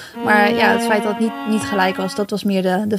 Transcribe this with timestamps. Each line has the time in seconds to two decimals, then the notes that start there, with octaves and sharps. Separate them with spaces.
0.15 A#3
1.25 C#4